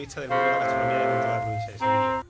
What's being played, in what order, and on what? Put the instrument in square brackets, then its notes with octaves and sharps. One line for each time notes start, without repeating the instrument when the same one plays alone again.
[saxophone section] F2 C#3 C5 [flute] F5
[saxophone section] A2 C3
[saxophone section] C4 [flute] A#5